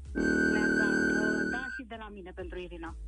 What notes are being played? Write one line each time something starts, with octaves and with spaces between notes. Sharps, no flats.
D#1 F#6 G6